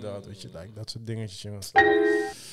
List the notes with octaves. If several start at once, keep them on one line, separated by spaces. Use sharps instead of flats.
E4 F4 G#4 G5 A#6